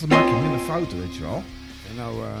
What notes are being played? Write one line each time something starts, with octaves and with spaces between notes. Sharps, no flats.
C4 F4 C#5 D#5 G#5 C6